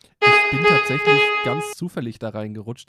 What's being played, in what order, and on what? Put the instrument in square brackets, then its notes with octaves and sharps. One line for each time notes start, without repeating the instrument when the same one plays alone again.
[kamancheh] G#4
G#4
G#4